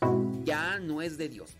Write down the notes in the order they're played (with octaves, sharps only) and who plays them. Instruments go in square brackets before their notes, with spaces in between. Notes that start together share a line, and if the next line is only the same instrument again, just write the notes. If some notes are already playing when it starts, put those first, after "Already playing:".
[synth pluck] G#2 B2 G#3 C4 E4 F#4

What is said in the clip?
ya no es de Dios.